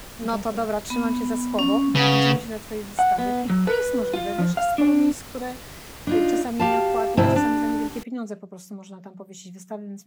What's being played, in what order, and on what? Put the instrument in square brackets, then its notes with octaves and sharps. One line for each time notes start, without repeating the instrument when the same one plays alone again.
[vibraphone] B3
C#4
[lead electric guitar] C#3 [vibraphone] B4 F#5
[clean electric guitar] F#5
B3
F#3
B4
F4
F3
F5
D4
[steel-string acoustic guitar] D4 D#4 F4
G4 F5 A5
D2 G#2 C3 C4 E4 A5
D4